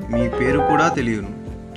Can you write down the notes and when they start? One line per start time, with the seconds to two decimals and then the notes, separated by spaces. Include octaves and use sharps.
0.13 D5
0.20 C5
0.33 G#4
0.46 B4
0.59 G5
0.69 G#5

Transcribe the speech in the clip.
మీ పేరు కూడా తెలియను.